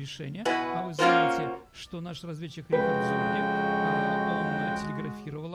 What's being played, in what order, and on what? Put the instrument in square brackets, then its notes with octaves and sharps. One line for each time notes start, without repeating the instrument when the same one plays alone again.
[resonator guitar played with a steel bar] B2 E4 F#4 B4 G#5
A#3 C#4 F4 F#4 A#4 C5
[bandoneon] F2 C#3 G5 [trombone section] G#3 F#4 [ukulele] B4